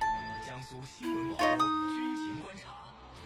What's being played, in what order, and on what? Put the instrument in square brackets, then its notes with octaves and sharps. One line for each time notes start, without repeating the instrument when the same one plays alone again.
[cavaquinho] A5
[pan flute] E4
[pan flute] D#4 [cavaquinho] F4 C#5 D#5
[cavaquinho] D#6